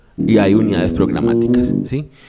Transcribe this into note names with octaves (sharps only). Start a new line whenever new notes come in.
D#1
G#1
A#1
E2
A#1
A#2
B2
G1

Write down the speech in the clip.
y hay unidades programáticas. ¿sí?